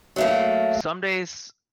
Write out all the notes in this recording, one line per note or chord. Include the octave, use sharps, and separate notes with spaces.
F#3 A3 A#3